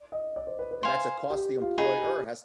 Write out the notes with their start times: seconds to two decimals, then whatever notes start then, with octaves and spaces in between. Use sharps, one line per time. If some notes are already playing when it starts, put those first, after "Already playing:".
Already playing: D5
0.12 D#5
0.36 D5
0.47 C5
0.59 B4
0.71 B4
0.83 C5 F5 G#5
1.30 G4
1.62 F4
1.78 D#4 G4 G#4 B4
2.02 G4